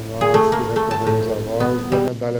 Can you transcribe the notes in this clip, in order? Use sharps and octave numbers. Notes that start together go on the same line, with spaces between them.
G#4
A3
A#3
A3
A5
A2
B3
G3